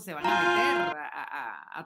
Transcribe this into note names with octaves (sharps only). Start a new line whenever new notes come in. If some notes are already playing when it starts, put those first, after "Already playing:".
F4 G#5 A#5 G6